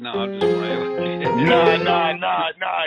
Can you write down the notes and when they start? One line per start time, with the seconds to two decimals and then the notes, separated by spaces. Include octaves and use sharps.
0.13 G3
0.41 F3 G#4
0.69 C4
0.98 F3
1.24 C3 A#4
1.46 B4
1.53 F3
1.66 A4
1.80 F3
1.87 G4